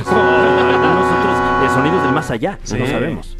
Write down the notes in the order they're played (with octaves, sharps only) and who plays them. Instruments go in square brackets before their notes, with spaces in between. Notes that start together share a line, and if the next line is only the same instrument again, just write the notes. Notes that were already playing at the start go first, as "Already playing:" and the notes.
[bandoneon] F2 B2 C#4 F#4 B4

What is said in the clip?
eso. O algunos otros eh, sonidos del más allá, no sabemos.